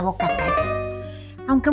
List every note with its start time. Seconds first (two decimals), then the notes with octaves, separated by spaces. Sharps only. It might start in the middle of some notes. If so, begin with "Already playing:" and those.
0.20 F5
0.29 C#5
0.38 C5
0.48 D5
0.57 D#5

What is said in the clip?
boca calla. Aunque